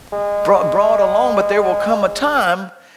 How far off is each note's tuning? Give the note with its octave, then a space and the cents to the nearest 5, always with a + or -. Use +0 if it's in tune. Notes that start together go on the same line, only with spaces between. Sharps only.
G#3 -25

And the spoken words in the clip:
brought, brought along, but there will come a time